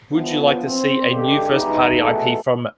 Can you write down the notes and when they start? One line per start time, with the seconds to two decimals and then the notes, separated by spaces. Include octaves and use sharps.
0.11 G2 E3 F3 B3
0.64 C4
1.09 G2 D3 G#3 G4
1.50 B2 E3 G#3 D#4
1.96 B2 E3 A3 F#4 G#4 A4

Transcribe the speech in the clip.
Would you like to see a new first party IP from